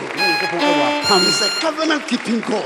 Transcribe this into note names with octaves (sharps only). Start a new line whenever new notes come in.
G#5
D4
F6